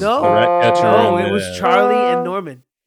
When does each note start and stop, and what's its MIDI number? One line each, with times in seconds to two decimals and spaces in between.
0.23 1.39 53
1.65 2.26 59